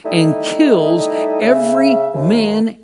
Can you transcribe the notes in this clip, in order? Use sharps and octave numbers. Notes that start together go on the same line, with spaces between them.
G3 A3 D#4 E4 D#5
C#3 E5
D#2